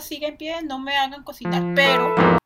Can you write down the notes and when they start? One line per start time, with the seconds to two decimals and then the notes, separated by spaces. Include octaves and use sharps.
1.45 F3
1.84 A4 B4 E5
2.17 E2 G#2 F3 A#3 C4 F4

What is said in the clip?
siga en pie, no me hagan cocinar, pero